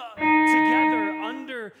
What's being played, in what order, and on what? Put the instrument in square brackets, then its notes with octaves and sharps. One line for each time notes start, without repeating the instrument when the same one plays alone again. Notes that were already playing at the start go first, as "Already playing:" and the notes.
[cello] D#4